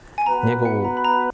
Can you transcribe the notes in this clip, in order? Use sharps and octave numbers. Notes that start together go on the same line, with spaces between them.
G#5
B3 F#4 B4 A#5
F#5
A#5
B5
A#5